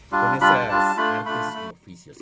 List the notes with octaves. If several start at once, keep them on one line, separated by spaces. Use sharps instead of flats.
G3 D4 F4
G3 D4 F4 B5
A5
G3 D4 F4 A5
A5
A3 D4 F4 B5
C6
A3 D4 F4 B5
A3